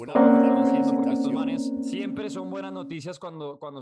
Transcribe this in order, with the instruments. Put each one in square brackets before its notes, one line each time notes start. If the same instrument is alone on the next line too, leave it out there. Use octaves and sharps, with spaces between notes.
[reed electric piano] A#3 C4 [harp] C#4 A#4 F#5 [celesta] D5